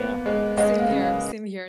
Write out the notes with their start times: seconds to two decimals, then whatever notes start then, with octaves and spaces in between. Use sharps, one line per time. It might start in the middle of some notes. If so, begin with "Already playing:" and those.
Already playing: A#3 B3
0.26 G#3
0.57 G#3 D#5
0.79 F5
0.90 C#3
1.01 F5